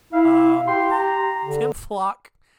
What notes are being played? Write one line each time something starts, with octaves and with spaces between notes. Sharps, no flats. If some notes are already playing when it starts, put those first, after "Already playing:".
E4 F5
G4 C6
A#5
D3